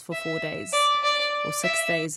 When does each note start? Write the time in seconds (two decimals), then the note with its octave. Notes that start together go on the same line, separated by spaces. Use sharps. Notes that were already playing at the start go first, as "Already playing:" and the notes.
0.12 E5
0.73 D5
1.03 D5
1.64 E5